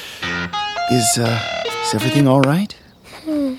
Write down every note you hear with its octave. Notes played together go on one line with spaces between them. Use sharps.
F2
G#4
F5
E5 F5
A#4 A5
D#4